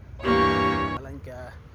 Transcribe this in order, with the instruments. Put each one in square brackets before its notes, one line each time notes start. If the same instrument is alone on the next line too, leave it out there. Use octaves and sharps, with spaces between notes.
[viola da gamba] G2 E3 C#5 [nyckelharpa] A#3 C#6 [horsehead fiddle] G4